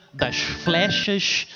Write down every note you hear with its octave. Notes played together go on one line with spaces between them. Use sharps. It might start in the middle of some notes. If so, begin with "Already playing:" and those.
D2 D3 A3 A6
A2 F3 B3 D4 G6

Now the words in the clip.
das flechas